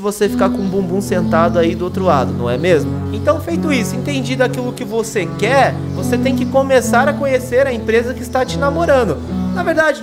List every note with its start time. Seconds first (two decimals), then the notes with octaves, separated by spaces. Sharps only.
0.22 E2 B2 B3
1.05 A3
1.86 F#2 C#3 F#3
2.69 C#3
3.51 F#2 C#3 F#3
4.33 F#3
5.16 F#2 C#3 E3
5.98 B3
6.80 E2 B2 A3
7.62 A3
8.45 E2 B2 E3
9.27 F#3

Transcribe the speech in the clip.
você ficar com o bumbum sentado aí do outro lado, não é mesmo? Então, feito isso, entendido aquilo que você quer, você tem que começar a conhecer a empresa que está te namorando. Na verdade,